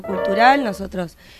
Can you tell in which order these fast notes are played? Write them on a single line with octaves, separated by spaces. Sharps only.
E5 A#4 C#5 D5